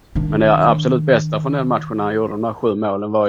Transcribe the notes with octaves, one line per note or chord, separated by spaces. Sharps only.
D#3 D4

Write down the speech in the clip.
Men det absolut bästa från den matchen när han gjorde de där sju målen var